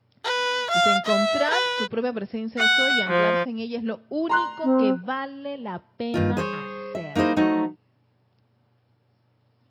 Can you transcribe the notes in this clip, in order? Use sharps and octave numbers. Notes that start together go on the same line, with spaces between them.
B4
F5
E5
B4
F#5
F3
A#5 C6 F#6
C4
G2 D#3 F4
G#4 C5 C#5
E5
A#3 D#4 E4 G#4 C5
F3 F#3 A3 D#4